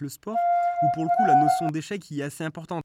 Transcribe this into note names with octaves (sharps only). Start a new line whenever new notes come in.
F5
F5
F#5
F#5
F5